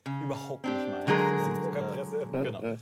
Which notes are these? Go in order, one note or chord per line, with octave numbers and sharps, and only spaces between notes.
C#3
C4 D4 G4
D3 F#3 G#3 G#4 A#4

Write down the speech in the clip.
überhaupt nicht meins. Wo ist die Druckerpresse? Äh, genau.